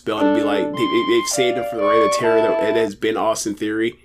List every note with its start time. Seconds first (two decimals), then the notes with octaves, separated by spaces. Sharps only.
0.18 D4 A4
0.75 C6
1.33 D5 F5
1.79 D5 C#6
2.22 E4 A5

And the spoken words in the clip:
belt and be like they, they- they've saved him from the reign of terror that it has been Austin Theory.